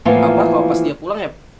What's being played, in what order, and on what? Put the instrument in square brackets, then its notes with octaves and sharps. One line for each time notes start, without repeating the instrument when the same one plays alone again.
[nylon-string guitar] A2 E3 F3 A#3 B3 F4